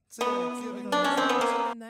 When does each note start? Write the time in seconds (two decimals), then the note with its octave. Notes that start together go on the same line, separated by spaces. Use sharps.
0.21 B3
0.92 D4
1.04 C#4
1.17 C4
1.29 B3
1.41 A#3